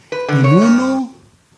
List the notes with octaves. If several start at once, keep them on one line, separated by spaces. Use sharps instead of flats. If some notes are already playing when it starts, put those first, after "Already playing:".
B4
D3
C#5
G2